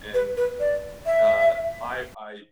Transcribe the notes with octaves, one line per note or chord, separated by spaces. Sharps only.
B4
B4
D5
E5